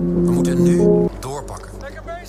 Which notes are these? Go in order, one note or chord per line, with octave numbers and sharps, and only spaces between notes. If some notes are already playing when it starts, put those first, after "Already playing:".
Already playing: F3 C4
F3
C4
F3
G#3